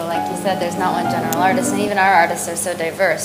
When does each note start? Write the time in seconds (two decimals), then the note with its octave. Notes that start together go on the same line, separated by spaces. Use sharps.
0.14 D4 F#5 G#5
0.30 F3
0.45 A2
0.60 F3
0.76 D4
0.90 A#3 G#5
1.05 B2 F5 G5
1.20 G#3
1.36 D4
1.50 B3
1.66 D4